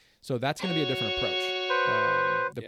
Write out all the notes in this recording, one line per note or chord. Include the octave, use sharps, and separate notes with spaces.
F#4 C#5
B4 C5